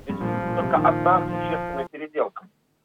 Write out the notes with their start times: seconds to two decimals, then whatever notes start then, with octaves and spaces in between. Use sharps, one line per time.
0.09 G2
0.20 A#2 F3
0.34 G2
0.47 A#2
0.60 G2 C3
0.73 A#2 D#3 F3
1.26 F3